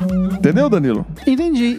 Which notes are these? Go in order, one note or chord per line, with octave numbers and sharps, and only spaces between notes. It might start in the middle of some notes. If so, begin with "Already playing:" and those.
Already playing: F#3
G3
F#3
E3